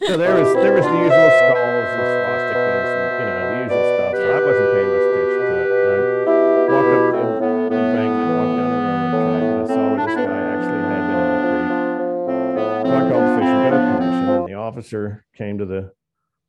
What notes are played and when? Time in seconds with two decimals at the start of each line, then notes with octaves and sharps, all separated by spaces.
0.25 B2 E4 G4
0.53 B2 C4 E4
0.82 B2 D4 F4
1.10 B2 C5 E5
1.39 B2
1.53 C5 E5
1.67 B2
1.96 B2
2.25 B2
2.54 B2
2.82 B2
3.10 B2
3.40 B2
3.68 B2 B4 D5
3.97 B2
4.11 G4 B4
4.26 B2
4.54 B2
4.82 B2
5.11 B2
5.39 B2
5.69 B2
5.97 B2
6.25 B2 E4 G4
6.55 B2
6.68 E4 G4
6.82 B2
7.11 A2 C4
7.40 A2 B3
7.68 A2 B3
7.98 A2
8.26 E3
8.55 E3
8.83 E3
9.11 A2
9.40 A2
9.68 A2 C4
9.97 A2 D4
10.06 E4
10.15 B3 D4
10.25 E3 B3 D4
10.55 F3
10.83 A2
11.12 F3
11.41 F3
11.69 F3
11.98 F3
12.26 A2 C4
12.54 A2 B3
12.83 F3 C4
13.11 F3 B3 D4
13.40 A2 C4 E4
13.69 F3 B3 D4
13.98 F3 C4
14.26 F3